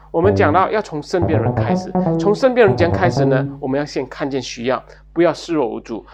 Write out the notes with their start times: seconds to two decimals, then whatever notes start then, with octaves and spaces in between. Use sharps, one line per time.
0.24 G2
1.22 G2
1.33 A2
1.46 B2
1.57 A2
1.69 F#3
1.95 F#3
2.06 E3
2.67 B2
2.79 G2
2.92 G2
3.05 B2
3.16 C#3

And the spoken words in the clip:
我们讲到要从身边人开始，从身边人讲开始呢，我们要先看见需要，不要视若无睹。